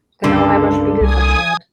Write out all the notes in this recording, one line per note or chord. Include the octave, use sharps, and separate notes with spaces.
C#2 G2 D3 A#3 A4
C2 D5 G#5 D#6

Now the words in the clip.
genau einmal spiegelverkehrt.